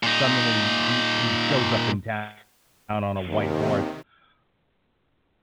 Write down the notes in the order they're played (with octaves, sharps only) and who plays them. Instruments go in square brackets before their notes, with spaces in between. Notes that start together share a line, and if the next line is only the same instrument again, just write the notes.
[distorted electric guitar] A#2 D#4
[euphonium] D#2 [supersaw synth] C3 D#3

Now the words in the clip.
suddenly he he shows up in town on a white horse